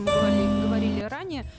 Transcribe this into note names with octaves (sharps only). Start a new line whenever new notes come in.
E2 D3 D4 D5 D6
F2 G#3 C4